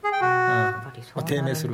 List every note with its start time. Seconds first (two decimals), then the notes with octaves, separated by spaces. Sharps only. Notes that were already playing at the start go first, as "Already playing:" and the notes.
0.04 G#4
0.13 G5
0.21 F#4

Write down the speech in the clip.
あ、うん、まあ、低迷する。